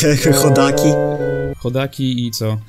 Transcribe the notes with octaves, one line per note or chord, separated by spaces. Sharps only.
C#3 B4
C5
B4
C5
B4
D3 C5
C#3 B4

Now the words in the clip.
Chodaki, chodaki i co?